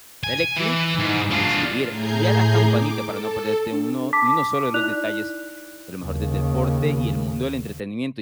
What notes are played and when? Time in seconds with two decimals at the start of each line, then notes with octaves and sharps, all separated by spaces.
0.24 G#5
0.57 E3
0.99 G#2
1.31 D4 F4
1.86 A2 G#4 G#5 A#5 G6 C7
2.63 D6
3.03 A4
3.72 D4
4.13 A5 D6 B6
4.74 D#4 E4 D5 F#6 F7
6.04 D#2 C#3